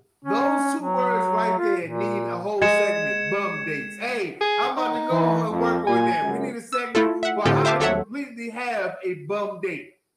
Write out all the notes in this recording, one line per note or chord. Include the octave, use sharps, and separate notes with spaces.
C#4
F#3
F4
A#2
G#3 G#6 C#7 E7
G#4
D#4
E3
F2
A#2 G#5
C#2 F#2
E6
A3 E4 F4 A4
E5 F#5
A2 D3 C4 F4 G4 A4
C5 E5 F5 A5 D6
D#2 F#3 A4 C#5 E5 F#5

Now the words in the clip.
Those two words right there need a whole segment. Bum dates. Hey, I'm about to go and work on that. We need a segment for how to completely have a bum date.